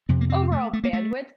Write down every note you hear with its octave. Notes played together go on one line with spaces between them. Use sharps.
F2 C3 C4
A#3
C4
A3
A3
A#3
A3